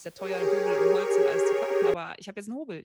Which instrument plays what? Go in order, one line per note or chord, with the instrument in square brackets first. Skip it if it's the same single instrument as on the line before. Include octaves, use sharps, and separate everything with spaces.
[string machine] G4 G#4 A#4 C#5